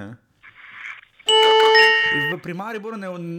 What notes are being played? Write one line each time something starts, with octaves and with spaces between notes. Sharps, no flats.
A4 F#7
A#6 F7